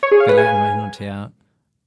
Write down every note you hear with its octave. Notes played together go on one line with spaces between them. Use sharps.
C#5
G#4
F5
B4
G#5